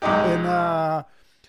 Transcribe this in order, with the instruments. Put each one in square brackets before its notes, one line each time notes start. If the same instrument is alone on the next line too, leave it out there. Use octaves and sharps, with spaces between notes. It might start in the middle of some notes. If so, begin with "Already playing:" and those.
[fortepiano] B1 G#3 D#4 G4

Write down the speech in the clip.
And uh,